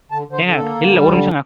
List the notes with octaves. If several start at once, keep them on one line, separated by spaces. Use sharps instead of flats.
D3 A5
D3
C5
D3
A4
A#3
D3
G3
D3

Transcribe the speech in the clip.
ஏங்க இல்ல ஒரு நிமிஷங்க